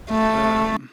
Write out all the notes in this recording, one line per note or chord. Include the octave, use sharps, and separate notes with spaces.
A3